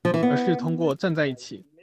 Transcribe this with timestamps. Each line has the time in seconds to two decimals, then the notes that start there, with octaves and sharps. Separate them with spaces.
0.05 F3
0.14 E3
0.23 B3